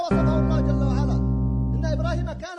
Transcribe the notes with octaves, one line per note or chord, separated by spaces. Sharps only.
B1 C3 G3